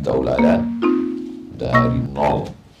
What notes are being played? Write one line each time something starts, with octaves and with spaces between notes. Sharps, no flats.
A#3
C4 D#4 F4
B2 A#3 D#5 C#6 E6 A#6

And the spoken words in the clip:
tauladan dari nol